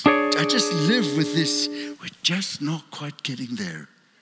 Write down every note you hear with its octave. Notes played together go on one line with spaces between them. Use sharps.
D4 G#4 C#5 D5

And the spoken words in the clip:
I just live with this. We're just not quite getting there.